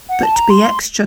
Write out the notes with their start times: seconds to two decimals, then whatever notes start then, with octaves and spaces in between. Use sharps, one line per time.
0.09 F#5
0.23 A5
0.36 A#5
0.50 C6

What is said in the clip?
but be extra